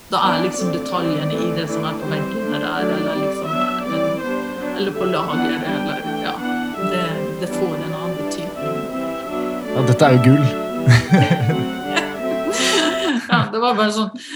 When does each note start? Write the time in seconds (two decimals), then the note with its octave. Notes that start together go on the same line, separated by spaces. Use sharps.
0.21 E3 B3 D4 D5
0.58 D3 A3 C4 D5
0.95 E3 G3 C4
1.31 E3 A3 C4
1.67 E3 A3 D4 D5
2.03 E3 G3 C4 C5
2.39 D3 A3 D4
2.75 F#3 A3 D4 D5
3.12 G3 C4
3.48 F#3 B3 D4 E5
3.85 E3 G3 C4 D5
4.21 G3 B3 D4 C5
4.57 F#3 B3 D4
4.93 D3 G3 C4 E5
5.30 E3 B3 D4 F#5
5.66 G3 B3 D4 G5
6.02 E3 A3 D4
6.38 E3 B3 D4 F#5
6.75 D3 G3 D4 E5
7.11 G3 C4 C5
7.47 E3 G3 B3 D4 D5
7.83 F#3 C4
8.20 E3 G3 D4
8.56 D3 F#3 C4 E5
8.92 E3 G3 C4 E5
9.29 F#3 B3 D4
9.65 F#3 A3 D4 D5
10.01 G3 B3 D4 E5
10.37 F#3 A3 D4
10.74 E3 G3 B3
11.10 D3 A3 D4 G5
11.46 F#3 A3 C4 F#5
11.82 D3 G3 D4
12.19 F#3 A3 C4 E5
12.56 F#3 C4